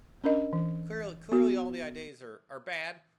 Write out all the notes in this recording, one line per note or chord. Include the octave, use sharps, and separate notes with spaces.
C#4 D4 A#4 D#5
E3
B3 F#4